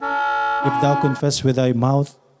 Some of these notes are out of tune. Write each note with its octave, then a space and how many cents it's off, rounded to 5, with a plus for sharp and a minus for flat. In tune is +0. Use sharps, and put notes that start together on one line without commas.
C#4 +40 A4 +45
C#4 +25 E4 +5